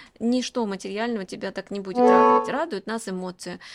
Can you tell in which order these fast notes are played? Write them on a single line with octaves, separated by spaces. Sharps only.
B3 B4 A4 C#5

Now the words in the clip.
ничто материального тебя так не будет радовать. Радует нас эмоции,